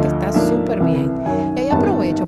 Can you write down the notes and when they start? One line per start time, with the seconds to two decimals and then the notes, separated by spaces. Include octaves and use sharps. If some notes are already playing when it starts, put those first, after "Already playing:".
Already playing: D2 D3 F3 D#5
0.34 G#2 F3 A#3 D4 E5
0.80 C2 C3 E3
1.25 F#2 D#3 F#3 G#5
1.71 G#1 F#2 D#3 G3 B3 A5